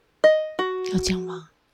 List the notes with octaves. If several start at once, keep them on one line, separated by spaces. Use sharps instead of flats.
D#5
F#4